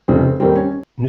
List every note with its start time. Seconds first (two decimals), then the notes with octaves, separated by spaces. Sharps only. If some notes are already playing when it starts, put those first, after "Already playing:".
0.08 F1 F2 C#3 C4
0.40 D#2 D#3 G3 C4
0.55 C#4